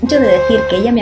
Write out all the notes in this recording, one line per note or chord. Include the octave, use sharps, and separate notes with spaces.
C5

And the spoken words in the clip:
Yo de decir que ella me